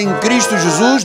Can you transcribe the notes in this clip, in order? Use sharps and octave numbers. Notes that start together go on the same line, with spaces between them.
G#2 D3 A3
F#2 F3 D#5 F5 G#5 B5
A#4 C5 G5 D#6
A4 B4 E5 F5 G#5
D#4 F#4 G4 A4 A#4
G4 E5 F#5 G#5